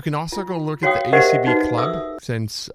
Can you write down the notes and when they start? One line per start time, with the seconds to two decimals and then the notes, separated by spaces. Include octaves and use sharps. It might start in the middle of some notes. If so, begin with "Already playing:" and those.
0.32 F4
0.83 F#4 C#5 F5 G5 D#6
1.13 G4 A#4 C5 D#5 E5 F#5
1.46 D#4 F#4 B4
1.77 A4 E5 D#6 E6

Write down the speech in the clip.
can also go look at the ACB club since